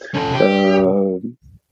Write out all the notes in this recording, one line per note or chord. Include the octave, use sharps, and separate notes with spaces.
C#4 A4
G4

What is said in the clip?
Mmh. Euh,